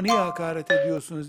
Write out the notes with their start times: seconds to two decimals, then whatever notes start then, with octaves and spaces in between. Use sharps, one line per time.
0.08 F5 C6 D6
0.70 C#5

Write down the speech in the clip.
niye hakaret ediyorsunuz